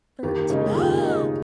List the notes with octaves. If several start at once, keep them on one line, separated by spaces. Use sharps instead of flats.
D#2 G4 A#4
C#3 G#3 D#4
G4
D#2 F4 G#4
C#3 G#3 D#4